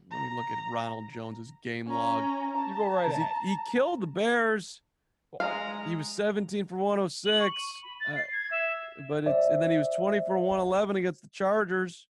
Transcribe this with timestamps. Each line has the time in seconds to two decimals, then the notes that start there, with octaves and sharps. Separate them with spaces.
0.11 A#5
1.87 C#4 A#5
2.53 A5 A#5
5.40 G#3 F5 A#5
7.24 F#7
7.39 C#6
7.53 D#7
7.82 B5
8.00 A6
8.16 C7
8.32 G#6
8.50 E5
9.26 C5 D5 E5